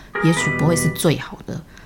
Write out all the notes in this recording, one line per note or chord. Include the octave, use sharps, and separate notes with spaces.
G#4 A#4
E2 B2 G3 B4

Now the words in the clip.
也许不会是最好的。